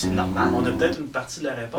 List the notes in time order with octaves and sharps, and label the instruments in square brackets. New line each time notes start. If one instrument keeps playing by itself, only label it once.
[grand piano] F#2
F#3 C4 E4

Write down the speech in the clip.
c'est normal. On a peut-être une partie de la réponse.